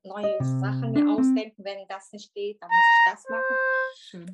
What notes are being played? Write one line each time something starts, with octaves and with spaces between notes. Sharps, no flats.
D#5
C3
D4
C4
A#5
C5